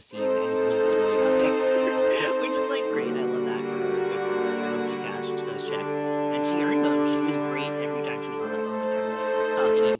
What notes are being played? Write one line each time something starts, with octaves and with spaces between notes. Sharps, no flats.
C4 D#4 A4 C5
D3 G3 A#3 F#4
D3 G3 D4
A3 D#4 A4 C5